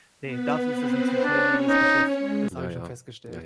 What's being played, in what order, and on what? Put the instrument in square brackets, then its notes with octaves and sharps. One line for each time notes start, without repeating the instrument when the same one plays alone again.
[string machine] B3 B4
C4 C5
[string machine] C#4 C#5 [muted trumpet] D4
[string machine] C#4 C#5 [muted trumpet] D#4
[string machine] G#3